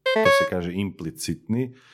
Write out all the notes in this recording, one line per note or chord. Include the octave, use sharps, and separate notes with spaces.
C5
A3
C#5